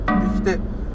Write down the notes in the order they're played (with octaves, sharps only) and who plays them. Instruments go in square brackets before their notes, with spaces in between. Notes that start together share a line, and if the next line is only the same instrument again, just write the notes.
[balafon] F#3 G3 A3 D4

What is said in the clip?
できて